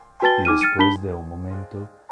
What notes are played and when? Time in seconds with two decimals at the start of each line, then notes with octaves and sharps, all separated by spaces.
0.22 F#4 B4 A5 A6 G7
0.45 D#4 D6 F6 D#7
0.61 F6 A6 C#7 D#7
0.79 D4 A5 B5 B6 G7